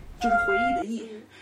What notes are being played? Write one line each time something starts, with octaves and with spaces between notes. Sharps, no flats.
F5